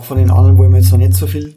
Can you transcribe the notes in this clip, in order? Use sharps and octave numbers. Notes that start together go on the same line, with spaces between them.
F#2